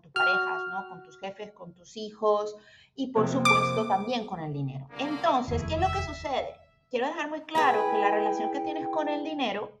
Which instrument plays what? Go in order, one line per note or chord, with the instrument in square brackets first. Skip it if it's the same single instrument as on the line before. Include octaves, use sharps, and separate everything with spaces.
[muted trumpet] F#4 [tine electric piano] F6
[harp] F2 C3 A#3
[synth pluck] D6
[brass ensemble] C2 D3 A#3
[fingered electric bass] F1 D#2 [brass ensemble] A3 E4 G#4
[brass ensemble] E5
[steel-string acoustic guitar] E4 G#4 B4 [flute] G5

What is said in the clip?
tus parejas, ¿no? con tus jefes, con tus hijos y por supuesto también con el dinero. Entonces, ¿qué es lo que sucede? Quiero dejar muy claro que la relación que tienes con el dinero